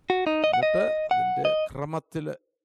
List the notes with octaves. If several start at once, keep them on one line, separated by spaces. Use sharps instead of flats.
F#4
D#4
D#5
F#5
D#5
F#5
D#5